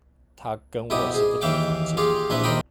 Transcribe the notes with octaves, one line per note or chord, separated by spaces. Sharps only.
C2 B2 E4 G4 D#6
G#4
D#2 E3 E5 F5 G5 D6
F4 G4 G#4 F5
A#1 F3 C4 E4 B4
D#2 A#4 C5 G5 B5 D#6